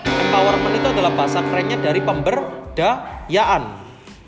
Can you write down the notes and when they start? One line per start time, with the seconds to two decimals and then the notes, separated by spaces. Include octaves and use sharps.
0.06 C#3 C4 D4 F#4 G4 A#4 B4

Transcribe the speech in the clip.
Empowerment itu adalah bahasa kerennya dari pemberdayaan.